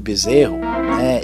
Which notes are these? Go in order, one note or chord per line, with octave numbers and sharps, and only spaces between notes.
E4
A#3
C4 E4
C4
A#3 C#4